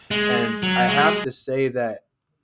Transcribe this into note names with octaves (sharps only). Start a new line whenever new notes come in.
G#3
F#3
G#3